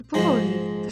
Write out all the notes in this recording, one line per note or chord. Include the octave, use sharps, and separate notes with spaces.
G#2 F3 G#3